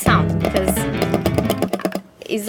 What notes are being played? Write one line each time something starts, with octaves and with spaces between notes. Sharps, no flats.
C#2 G2 E3 G#3
D2
B1 C#3 A3
E1 E2 A2 G3
E2 A2 C3
G#2 A3 C4